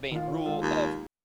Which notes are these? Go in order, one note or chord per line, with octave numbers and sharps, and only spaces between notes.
D#3 F4
C#5
G#3 F4 A4
D#2